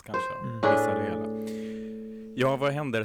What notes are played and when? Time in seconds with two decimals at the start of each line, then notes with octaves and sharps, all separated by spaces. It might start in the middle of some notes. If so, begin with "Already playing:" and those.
0.14 C5
0.63 A2 D4 G#4 B4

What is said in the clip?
kanske och Mm. missar det hela. Ja, vad händer